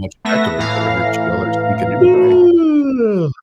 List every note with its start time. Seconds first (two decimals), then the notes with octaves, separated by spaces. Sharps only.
0.25 A3 B3 E5 A#6
0.58 A2 E3 F5 A#5
2.14 A2